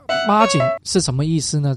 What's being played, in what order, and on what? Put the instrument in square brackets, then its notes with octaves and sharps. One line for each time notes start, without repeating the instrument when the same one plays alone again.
[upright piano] E5 [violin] F#5
[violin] C#5
[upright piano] E5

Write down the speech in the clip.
margin 是什么意思呢？